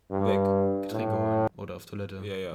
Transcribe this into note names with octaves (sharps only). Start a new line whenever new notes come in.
G2
A2